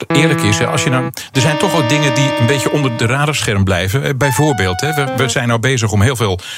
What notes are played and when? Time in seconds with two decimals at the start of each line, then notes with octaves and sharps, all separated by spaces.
0.10 E3
1.35 D4 D#4
4.23 A5
4.36 A5
4.49 F#5
4.85 F#5
5.06 C4
5.19 A#3